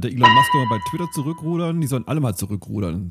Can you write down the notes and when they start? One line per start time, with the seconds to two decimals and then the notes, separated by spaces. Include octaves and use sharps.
0.23 B5 A#6 F7